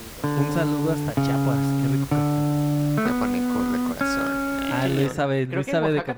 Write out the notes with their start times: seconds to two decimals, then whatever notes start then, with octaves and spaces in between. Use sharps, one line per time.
0.24 D3
1.17 C#3
2.11 D3
2.98 A3
3.05 B3
4.01 C#4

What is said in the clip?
Entonces, Un ¿no? saludo hasta Chiapas. Qué rico café. Japanecos de corazón. Ah. Luis sabe, Creo Luis que sabe de Oaxaca café.